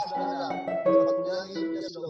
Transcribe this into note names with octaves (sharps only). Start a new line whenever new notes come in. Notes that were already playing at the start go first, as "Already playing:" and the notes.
Already playing: G#5
C#4 F#4 B4
F#5
E5
E4 G#4 B4 C#5
E4 B4